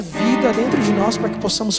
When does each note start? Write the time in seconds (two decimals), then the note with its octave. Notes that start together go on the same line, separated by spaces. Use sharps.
0.12 F#3 G#3 B3 D4 D#4 G4
0.63 A2 D3 E3 G#3 F4 F#4
1.13 A2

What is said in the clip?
vida dentro de nós para que possamos